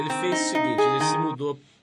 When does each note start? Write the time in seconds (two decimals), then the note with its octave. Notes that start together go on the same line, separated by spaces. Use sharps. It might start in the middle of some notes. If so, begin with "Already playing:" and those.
Already playing: D#3
0.10 C4
0.32 D#4
0.55 D#4
0.78 G#4
1.00 D#3